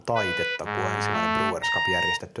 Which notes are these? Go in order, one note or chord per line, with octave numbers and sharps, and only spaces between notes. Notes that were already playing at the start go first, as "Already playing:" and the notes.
B4
G#2
A3
A#5